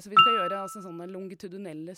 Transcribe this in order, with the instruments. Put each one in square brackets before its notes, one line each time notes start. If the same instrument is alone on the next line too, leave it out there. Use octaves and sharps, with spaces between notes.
[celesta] E6 F7